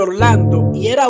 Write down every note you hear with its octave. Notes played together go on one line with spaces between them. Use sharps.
D2 G#2